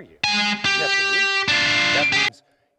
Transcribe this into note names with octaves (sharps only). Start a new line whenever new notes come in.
G#3 G#5
G4
D4 F4
G4 G#4